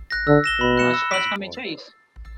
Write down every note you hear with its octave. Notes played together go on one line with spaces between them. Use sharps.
F#6 A#6
D3 E6
A#6 E7 G7
B2 B5
F#6 C#7 E7
E6
B6 D7 F#7